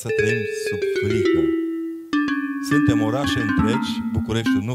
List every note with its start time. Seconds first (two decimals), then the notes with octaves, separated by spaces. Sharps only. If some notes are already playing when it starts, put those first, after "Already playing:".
0.09 A4
0.19 G#4
0.29 A4
0.66 G#4
0.82 G4
0.96 F#4
1.10 F4
1.25 E4
2.13 D4
2.28 C#4
2.71 D4
3.24 C#4
3.29 D4
3.40 D4
3.49 C4
3.59 A3
3.73 A#3
4.46 C4